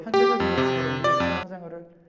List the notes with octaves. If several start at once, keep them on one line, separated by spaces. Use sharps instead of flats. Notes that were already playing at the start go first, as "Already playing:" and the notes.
G4
F2
C3
D5
F2